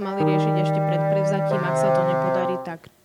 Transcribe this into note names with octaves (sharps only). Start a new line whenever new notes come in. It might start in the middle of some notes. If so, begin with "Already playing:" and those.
G3
D#3
C3